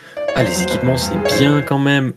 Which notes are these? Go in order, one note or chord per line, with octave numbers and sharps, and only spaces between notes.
D5
C#5
E2 C5
F#3 C5
B2 B4
E2
G2
G#3
C#5
E3 C5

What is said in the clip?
ah, les équipements, c'est bien quand même.